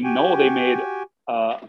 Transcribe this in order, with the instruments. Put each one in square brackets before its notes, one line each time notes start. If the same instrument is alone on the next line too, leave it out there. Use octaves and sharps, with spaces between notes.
[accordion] F#4 G4 G5 G#5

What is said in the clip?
know they made uh,